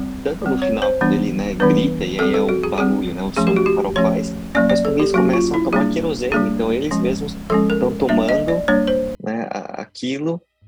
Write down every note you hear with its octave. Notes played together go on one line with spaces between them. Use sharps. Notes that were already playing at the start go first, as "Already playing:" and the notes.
Already playing: G3 C4
G3 C4
C#5
C5
E3 G3 B3 D4
E3 G3 B3 D4 B4
G3 C4 A4
A4
F#4
G#4
G3 C4 G#4
F3 A3 C#4 G#4
G4
F#4
G4
F3 A3 C#4 C#5
F#3 A#3 C#4 D5
D5
A4
G4
F#3 A#3 C#4 F#4
F4
E4
G3 A#3 D4 G#4
G3 A#3 D4 G#4
F3 G#3 C#4
F3 G#3 C#4 A4
A#4
G3 A#3 D4 E5
D#5
D5
G3 A#3 D4 C#5
C5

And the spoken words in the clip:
tanto no final, quando ele né, grita, e aí é o barulho, né, o som que o farol faz, mas quando eles começam a tomar querosene, então eles mesmos estão tomando né, aquilo